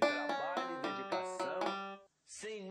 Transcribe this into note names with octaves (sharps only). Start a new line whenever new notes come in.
D4
C#4
C4
G3
F#3
F#3
G#3
G3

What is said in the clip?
trabalho e dedicação sem